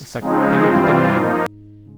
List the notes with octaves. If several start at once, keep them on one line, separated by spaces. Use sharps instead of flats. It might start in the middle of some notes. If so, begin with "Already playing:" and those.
C#3 F3 G#3 C4 D#4
G2 E3 G3 C4 F4
F3 A#3 D#4